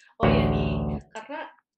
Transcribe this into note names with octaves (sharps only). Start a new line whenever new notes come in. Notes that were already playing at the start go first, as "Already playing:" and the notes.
A1 D2 F#4 C#5